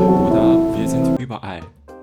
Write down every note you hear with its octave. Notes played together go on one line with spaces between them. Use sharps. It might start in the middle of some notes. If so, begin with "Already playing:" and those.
Already playing: E2 C3 F#3 C4 A4
F#4
E4
E3 A3 C4